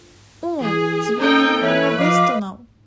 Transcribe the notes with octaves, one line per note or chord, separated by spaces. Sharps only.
E3 G#4
A#3 C#4 D#4 A4 G5
E3 C#4 B4 C#5 E5
F3 D#5 F5 D6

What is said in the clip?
を自分のベストな